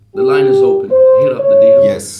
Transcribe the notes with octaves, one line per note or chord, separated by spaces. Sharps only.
G4
C5
C#5